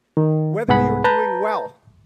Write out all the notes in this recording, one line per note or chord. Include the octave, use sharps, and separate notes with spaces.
D#3
C2 G#2 B3 G#4 F#5 B5
B4 A5 A#5 G6